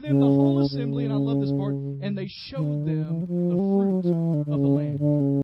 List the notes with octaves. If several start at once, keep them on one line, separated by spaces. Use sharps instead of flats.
C#3
C#3
D#3
D3
D#3
E3
F#3
F3
G3
F#3
F3
E3
D3
D3
C#3
D3
C#3
D3
C#3